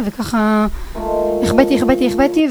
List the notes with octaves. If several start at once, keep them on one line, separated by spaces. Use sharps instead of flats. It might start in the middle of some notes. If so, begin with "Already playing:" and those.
A#2 D#3 G#3 A3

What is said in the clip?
וככה... החבאתי, החבאתי, החבאתי,